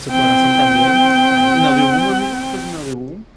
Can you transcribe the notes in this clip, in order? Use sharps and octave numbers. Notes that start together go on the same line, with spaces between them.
C4 G5